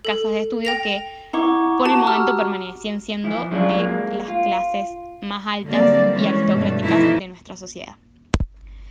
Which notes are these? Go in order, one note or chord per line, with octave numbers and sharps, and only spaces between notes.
A4
G5 A#6 F7
E4 F#5 A#5 C#6 D6
F#4 A5
G4 A#5 E6 F6
E3 F3 E4
F#3 G#3 C#4 D4 E4 F4
G#3 A#3
F4
D3 F#3 G3 A#3 C4 D5
E3 G#3 C#4
G2 B2 A3
E3 F3 A3 B3 D#4 E4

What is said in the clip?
casas de estudio que por el momento permanecían siendo de las clases más altas y aristocráticas de nuestra sociedad.